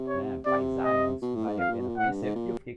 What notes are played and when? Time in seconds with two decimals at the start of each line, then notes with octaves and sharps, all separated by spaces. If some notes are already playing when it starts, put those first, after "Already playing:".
Already playing: C3
0.08 C#5
0.46 C3 D5
0.84 D#5
1.22 B2
1.35 A2
1.48 G#2
1.59 F2 F5
1.69 A#2
1.79 B2
1.88 A#2
1.97 A2 F#5
2.10 G2
2.22 G#2
2.35 A#2